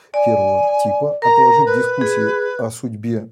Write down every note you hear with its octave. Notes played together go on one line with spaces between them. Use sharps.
D5 G#5
A#4 A#5
B4
G#4